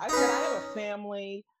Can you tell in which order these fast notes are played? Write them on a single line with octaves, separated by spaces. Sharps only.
D#4 B4 C#4